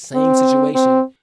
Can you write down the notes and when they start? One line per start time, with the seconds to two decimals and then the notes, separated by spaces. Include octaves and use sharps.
0.15 C4
0.75 C4